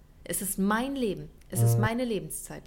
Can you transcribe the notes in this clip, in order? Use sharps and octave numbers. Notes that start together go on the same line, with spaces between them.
A#2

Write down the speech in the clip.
Es ist mein Leben. Es ist meine Lebenszeit.